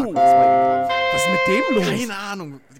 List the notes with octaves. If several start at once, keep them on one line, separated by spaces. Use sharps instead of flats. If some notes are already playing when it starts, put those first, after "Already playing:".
C3 F5
C5